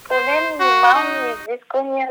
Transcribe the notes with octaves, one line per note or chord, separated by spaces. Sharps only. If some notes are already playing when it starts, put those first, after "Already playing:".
C5
F#4
D#4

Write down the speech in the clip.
поне минимални изисквания